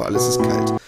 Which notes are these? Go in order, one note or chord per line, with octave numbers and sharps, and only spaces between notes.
B2
A2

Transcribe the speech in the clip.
weil alles ist kalt.